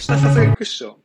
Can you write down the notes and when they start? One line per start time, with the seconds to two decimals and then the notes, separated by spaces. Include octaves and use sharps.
0.09 C#3
0.23 C#3
0.38 A2